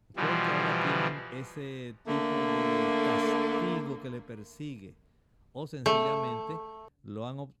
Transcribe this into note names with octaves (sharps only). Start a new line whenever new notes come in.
B2 E3 F3 G3
D3 A3 A#3
A3